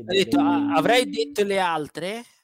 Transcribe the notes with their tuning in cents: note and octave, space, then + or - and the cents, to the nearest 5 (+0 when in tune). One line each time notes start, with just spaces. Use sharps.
D4 -45